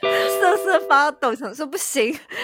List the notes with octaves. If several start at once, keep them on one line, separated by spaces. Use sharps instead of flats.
G4 B4 E5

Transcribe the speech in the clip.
瑟瑟发抖，想说不行，